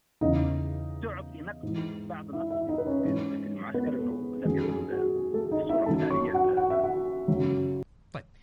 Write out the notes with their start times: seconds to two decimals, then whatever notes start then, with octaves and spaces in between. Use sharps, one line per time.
0.21 E2 C#3 E3 D#4 D#5
1.63 G#2 E3
2.33 E4 E5
2.51 E4 E5
2.69 D#4 D#5
2.78 B4
2.87 C#4 C#5
3.04 G#2 E3 C#4 C#5
3.74 B3 B4
3.99 A4
4.10 G#4
4.45 F#2 D#3 F#3 G#4
4.63 A4
4.69 G#4
4.92 F#4
5.16 G#4
5.33 A3 A4
5.51 D#4 D#5
5.69 E4 E5
5.86 F#2 D#3 F#3 A4 A5
6.10 C#5 C#6
6.33 F#4 F#5
6.57 F#5
6.70 E5
6.83 F#4 F#5
7.28 F#2 C#3 F#3